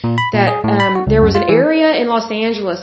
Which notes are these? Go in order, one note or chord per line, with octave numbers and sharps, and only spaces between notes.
A#2
B5
A#2
G#4
A2
B5
F#4
C#2
F#2
F4
E3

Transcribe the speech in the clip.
that um, there was an area in Los Angeles.